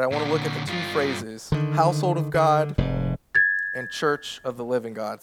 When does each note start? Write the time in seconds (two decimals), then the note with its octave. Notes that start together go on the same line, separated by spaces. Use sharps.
0.12 A#2 D3
0.67 G2 F4
1.52 D3 D#3
2.34 D3
2.78 F1 G#2
3.35 G#6 A6